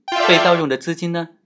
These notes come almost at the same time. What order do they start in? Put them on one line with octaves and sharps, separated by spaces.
G5 F4 E5 D5 A4